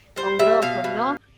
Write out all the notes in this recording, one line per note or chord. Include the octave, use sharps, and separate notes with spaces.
G3 C5
G3 E5
B2 F5
B2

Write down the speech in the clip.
con grosos, ¿no?